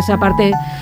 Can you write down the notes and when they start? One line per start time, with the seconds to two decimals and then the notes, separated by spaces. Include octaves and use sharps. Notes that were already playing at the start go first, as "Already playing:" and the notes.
Already playing: F#2 G#5 B5
0.11 A3
0.31 D#3
0.52 C#3 F#5 A5